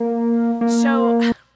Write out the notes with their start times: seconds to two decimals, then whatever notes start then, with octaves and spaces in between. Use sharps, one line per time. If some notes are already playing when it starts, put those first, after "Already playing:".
Already playing: A#3
0.61 A#3